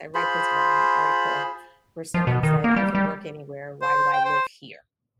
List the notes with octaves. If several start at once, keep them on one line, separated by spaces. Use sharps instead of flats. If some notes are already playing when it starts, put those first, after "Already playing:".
F4 G#4 C5 B5
F3
B2
D#3
A#3
G3
G3
C5
G5
C5